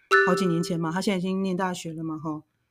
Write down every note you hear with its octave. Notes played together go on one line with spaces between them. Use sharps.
G4 E6 F#6 A6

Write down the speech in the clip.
好几年前嘛，他现在已经念大学了嘛，哈。